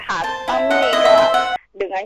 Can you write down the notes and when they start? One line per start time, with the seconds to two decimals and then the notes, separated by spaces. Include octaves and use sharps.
0.24 C5 A5
0.48 E4
0.71 D#5 F#5
0.82 E5
0.93 E4 D#5
1.05 E5
1.18 C5 E5
1.34 F#5